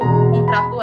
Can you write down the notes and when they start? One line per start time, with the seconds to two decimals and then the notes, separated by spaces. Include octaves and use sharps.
0.01 E2 B2 G#3 A#5
0.48 B5